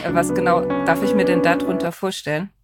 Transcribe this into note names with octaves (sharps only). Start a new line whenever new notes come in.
D2 C#3 F#3 D4
B3
C#4
B3
D4
C#4
E4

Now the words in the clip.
Äh, was genau darf ich mir denn darunter vorstellen?